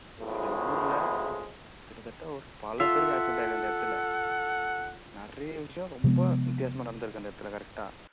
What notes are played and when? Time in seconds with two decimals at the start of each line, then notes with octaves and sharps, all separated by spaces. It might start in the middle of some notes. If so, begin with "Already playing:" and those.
0.20 G#1 E2 A2 C#3 F3 G#3
2.80 F4 A4 E5 F#5 F6
6.04 C3 F3 G#3 B3